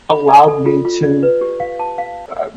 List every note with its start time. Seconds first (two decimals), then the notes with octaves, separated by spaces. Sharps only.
0.10 B5
0.29 D5
0.48 A4
0.66 F4
0.85 F4
1.03 D5
1.23 B4
1.41 G4
1.60 F5
1.79 A5
1.98 F5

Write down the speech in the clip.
allowed me to, uh,